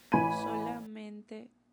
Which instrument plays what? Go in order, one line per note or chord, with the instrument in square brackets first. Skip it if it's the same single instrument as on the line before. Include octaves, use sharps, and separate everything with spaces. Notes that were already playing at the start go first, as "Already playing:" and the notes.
[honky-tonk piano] A1 E3 G#5 B5 G#6 D#7